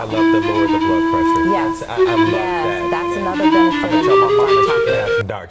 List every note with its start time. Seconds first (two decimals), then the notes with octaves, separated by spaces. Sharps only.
0.10 D#4
0.15 E4
0.41 F4
0.53 E4
0.66 D#4
0.79 E4
1.95 F#4
2.05 F4
2.15 E4
2.25 F4
3.32 D4
3.41 D#4
3.50 E4
3.70 D4
3.89 D#4
4.02 F#4
4.08 G4
4.27 G#4
4.47 G4
4.66 A#4
4.86 C5
5.05 A#4